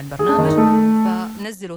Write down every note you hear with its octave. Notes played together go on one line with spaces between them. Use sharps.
G#4
D4
D#3
D#4
A3